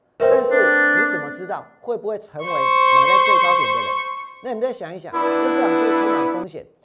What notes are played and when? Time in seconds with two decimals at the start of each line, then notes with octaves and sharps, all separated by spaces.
0.20 A3 C4 A#4 B4 E5
0.51 D4
2.45 C5 C#6
5.14 B3 D4 E4